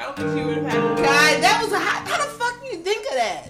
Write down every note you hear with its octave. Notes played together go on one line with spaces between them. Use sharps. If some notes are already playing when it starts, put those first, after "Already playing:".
G2 D#3
C3 D#3 G#3 A#3 D4 G4
F3 A#4